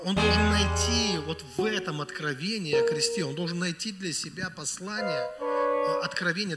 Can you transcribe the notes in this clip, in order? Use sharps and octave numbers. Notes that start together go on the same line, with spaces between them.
E2 G3 G#3
F#4
A#4
B4 C5 D#5 F5
D4 B4 C#5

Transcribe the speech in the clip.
он должен найти вот в этом откровении о кресте, он должен найти для себя послание, э, откровение